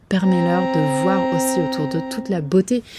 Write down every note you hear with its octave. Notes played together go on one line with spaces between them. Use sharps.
C4 A#5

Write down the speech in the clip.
Permets-leur de voir aussi autour de toute la beauté,